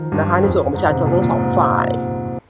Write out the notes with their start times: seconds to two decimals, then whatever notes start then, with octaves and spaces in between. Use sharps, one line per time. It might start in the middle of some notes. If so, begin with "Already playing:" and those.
Already playing: D#3 F3
0.12 G2
0.43 F2
0.75 G#2
0.90 C3
1.06 A#2
1.22 A#2
1.38 G#2
1.53 G#2